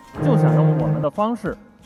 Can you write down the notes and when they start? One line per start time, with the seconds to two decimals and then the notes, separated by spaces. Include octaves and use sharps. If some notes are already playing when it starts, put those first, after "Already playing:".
0.15 D3 D#3 F3